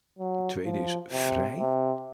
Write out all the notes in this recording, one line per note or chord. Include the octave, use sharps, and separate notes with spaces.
F#3
F3
C3
C3